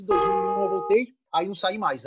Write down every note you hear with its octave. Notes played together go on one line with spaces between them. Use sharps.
G4 A#4 G#5 D#6